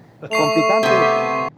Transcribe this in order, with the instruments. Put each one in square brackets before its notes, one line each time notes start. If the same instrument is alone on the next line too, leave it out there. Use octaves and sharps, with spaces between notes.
[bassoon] A3 [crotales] C#6 C7 F7
[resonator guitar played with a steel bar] C3 B3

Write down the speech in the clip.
con picante.